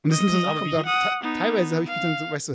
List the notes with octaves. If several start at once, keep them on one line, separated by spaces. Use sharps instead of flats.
D#5
F#5 D#6
B3 D#4
F5